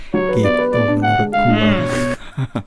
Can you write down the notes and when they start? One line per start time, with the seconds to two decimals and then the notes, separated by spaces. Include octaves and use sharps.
0.14 F#3 C#5
0.29 B4
0.44 B3 D5
0.59 B4
0.73 B3 D5
0.88 D4
1.03 D3 F#5
1.19 G#3
1.33 G#3 F5
1.47 D4
1.63 D4 C#5
1.77 B2
1.92 B3